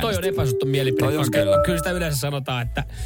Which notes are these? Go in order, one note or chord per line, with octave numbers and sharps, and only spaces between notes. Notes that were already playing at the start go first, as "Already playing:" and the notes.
G4
D#4
D5
E6